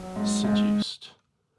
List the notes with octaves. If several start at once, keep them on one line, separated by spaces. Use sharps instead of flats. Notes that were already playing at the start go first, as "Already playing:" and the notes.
Already playing: F#3
G#2
G#2